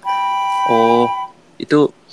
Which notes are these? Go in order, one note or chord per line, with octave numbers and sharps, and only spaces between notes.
G5 B5